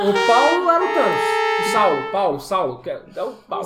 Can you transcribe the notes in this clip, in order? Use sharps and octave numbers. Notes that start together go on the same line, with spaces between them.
A#4
G#4 A4 A#5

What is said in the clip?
O Paulo era o Thanos. O Saulo, Paulo, Saulo, que é, é o O Paulo.